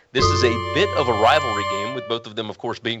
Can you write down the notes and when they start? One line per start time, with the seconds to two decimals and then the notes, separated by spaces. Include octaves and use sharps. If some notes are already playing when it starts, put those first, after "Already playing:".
0.19 F#2 F4 F#4 A4 D5 C6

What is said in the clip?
This is a bit of a rivalry game, with both of them, of course, being